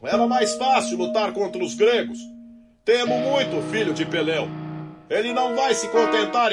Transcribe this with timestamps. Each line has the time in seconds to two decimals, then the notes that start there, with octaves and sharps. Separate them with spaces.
0.12 A#3 D#5
3.07 D#3 F#3 D#5
5.27 E4 A#4
5.94 D#4 F#4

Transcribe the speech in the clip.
era mais fácil lutar contra os gregos. Temo muito o filho de Peleu. Ele não vai se contentar